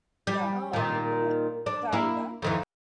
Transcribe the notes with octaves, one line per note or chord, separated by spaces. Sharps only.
G3
A#2 D#3
D4
A#3 E4
F2 D#3 E3